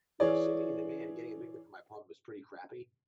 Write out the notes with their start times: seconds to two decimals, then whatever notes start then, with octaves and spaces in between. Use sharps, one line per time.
0.20 E3 G#4 C#5 D5